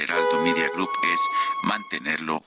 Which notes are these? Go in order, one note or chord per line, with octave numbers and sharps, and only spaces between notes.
G#4 B4
C#6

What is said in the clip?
Heraldo Media Group, es mantenerlo